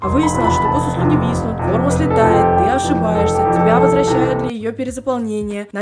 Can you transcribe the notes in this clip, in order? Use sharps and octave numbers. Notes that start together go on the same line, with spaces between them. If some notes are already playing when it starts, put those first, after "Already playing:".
F1 C6
B5
E2 C3 F3
B5
F1 A5
E2 C3 F3
F1
F2 C3 F3
F1 B4
A4
F2 C3 F3
G4
F1 G4
F2 E3
F1 A4
G4
F2 E3
A4
C2 A4
C3 E3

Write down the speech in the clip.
а выяснилось, что госуслуги виснут, форма слетает, ты ошибаешься, тебя возвращают для ее перезаполнения, на